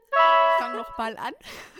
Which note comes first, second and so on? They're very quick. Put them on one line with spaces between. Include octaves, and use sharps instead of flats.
C#5 E5 B5